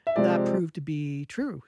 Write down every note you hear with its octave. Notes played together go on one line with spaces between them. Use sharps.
E5
C3 F3 G#3 C4 D5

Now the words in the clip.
That proved to be true.